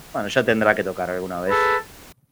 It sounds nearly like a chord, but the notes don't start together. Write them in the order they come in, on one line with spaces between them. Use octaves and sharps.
B4 G#4 A4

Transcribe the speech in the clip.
Bueno, ya tendrá que tocar alguna vez.